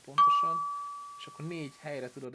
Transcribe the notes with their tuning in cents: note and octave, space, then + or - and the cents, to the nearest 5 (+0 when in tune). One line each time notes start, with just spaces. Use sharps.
D6 -35